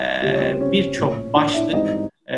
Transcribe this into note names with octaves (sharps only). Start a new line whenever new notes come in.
D2 C#3 F3 G3 G4
C#5
C4 C5
C#4 C#5
A#1 A2 F3
D4 D5
E4 E5
G#1 G#2 E3 G3 D#4 D#5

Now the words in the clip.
birçok başlık